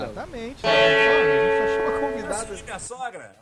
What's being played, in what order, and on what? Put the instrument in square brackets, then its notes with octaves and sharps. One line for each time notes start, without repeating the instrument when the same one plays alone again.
[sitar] A3 C#4